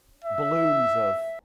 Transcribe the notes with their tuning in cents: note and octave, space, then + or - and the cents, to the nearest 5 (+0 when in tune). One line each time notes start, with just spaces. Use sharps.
E5 +0